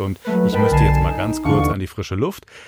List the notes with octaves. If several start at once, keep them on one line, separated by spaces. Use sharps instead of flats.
F#3 A3 B4
D#4 A#4 B4 G5 A5 B5
B1 D3 G#5 A5 C7 E7
D#4
D#2 D3 E3 D4 F5 C#6